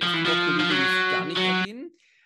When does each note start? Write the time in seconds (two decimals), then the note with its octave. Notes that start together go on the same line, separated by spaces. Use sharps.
0.03 F3
0.14 E3
0.25 F3
0.60 F3
0.70 F#3
1.37 F#3